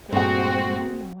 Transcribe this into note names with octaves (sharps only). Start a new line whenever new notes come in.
G2 A#2 A3 C4 F#4 G#4 F#5